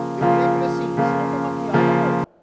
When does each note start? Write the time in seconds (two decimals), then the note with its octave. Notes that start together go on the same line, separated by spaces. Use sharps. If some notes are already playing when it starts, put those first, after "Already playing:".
Already playing: C#3 F3 A#3 F4
0.21 C#3 F3 A#3 F4
0.97 C#3 F3 A#3 F4
1.73 C#3 F3 A#3 F4